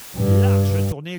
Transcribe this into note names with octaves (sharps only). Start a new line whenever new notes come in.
G2